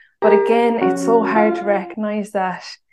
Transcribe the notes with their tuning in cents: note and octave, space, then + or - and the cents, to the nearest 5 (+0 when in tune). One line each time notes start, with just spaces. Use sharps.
G4 +40 A#4 +0 A#5 +10
F3 +20 C#4 +0 F#4 +0
F4 -20 F5 +20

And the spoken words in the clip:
but again, it's so hard to recognize that